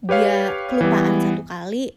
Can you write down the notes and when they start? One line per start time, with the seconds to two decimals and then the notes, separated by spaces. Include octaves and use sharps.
0.09 G4 B4 C#5 F5
0.81 E3 G3 B3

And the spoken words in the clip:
dia kelupaan satu kali